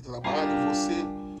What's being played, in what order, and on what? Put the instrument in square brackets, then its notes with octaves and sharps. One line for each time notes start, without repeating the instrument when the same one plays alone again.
[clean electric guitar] G2 F4 A#4 [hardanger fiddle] D4 G4 [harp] F5 G#5 A#5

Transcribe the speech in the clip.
trabalho, você